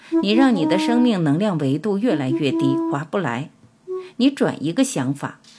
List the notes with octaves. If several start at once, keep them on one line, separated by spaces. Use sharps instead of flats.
E4
E4
C#4
D#4
D#4
E4
E4
F#4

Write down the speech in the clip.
你让你的生命能量维度越来越低，划不来。你转一个想法，